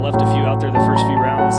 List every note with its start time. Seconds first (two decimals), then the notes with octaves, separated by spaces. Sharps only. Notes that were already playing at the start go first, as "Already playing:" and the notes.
Already playing: A1 A2 F#3
0.13 A1 A2 F#3
0.75 A1 A2 F#3 A5
0.96 A#5
1.17 A5
1.38 A2 F#3 F#5